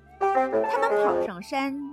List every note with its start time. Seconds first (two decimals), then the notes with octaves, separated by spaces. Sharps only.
0.21 G4
0.35 C4
0.52 A2
0.64 A5
0.75 C#4
0.89 G#3
1.08 F2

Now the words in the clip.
他们跑上山，